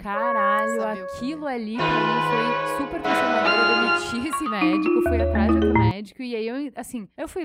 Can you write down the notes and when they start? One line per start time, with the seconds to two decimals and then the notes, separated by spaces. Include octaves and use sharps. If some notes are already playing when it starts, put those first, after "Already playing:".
0.15 C#5
1.78 G#2 D#3 F4 B4
2.31 C#5
3.04 G2 G3 B4 E5 F#5
3.45 F4 G#4 F6
4.33 C#6
4.46 D#6
4.62 D#4
4.73 D#4
4.86 F4
5.06 D#2
5.20 C#5
5.35 A3
5.49 E4
5.62 G#4
5.76 A2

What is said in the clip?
Caralho, Saber aquilo ali pra mim foi super transformador. Eu demiti esse médico, fui atrás de outro médico e aí eu, assim, eu fui